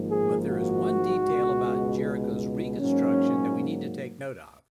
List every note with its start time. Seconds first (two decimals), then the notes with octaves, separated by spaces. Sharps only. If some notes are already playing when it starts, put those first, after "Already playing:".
Already playing: G#1 G#2 F3 A#3
0.11 G#4
0.49 F#4
1.26 C#2 B2 G#3
2.79 G#2 F#3 A#3 C#4